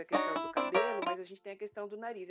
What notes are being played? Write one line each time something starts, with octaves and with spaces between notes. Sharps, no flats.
D4 D#4 F#4 C#5
E4
C4 D4 E4
G4 A#4 C#5 E5 G5
E4 F4